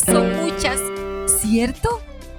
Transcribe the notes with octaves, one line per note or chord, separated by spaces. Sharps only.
F#3 A#3 G4 D5